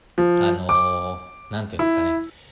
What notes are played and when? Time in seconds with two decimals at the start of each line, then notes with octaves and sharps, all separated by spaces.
0.18 F3
0.69 D6
1.79 E4